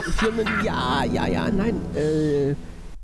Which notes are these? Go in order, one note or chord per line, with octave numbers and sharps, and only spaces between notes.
B1 E2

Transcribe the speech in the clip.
Vier Minuten. Ja, ja, ja, nein. Äh,